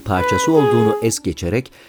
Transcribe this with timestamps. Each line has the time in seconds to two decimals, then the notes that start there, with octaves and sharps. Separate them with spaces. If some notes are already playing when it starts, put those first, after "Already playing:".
0.18 B4
0.56 G#4